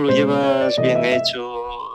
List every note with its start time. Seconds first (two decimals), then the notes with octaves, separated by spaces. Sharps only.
0.08 B2 G#3 C5
0.43 C#5
0.60 D5
0.78 C3 E3 A3 D#5
0.95 E5
1.12 E5